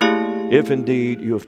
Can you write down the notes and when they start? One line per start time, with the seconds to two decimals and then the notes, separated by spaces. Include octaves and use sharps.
0.01 A3 A#3 E4 G4 G#4 F5